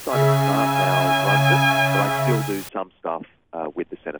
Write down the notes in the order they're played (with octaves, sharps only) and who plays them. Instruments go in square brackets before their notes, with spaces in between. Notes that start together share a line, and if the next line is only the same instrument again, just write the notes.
[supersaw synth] C#3 E5 [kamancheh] G#5